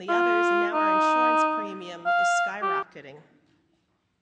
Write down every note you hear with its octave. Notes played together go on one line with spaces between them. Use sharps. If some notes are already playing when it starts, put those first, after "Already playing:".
F4
D#4
F5
G4